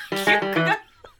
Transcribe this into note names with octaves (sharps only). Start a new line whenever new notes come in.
G3
G#3
G3
E3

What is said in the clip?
記憶が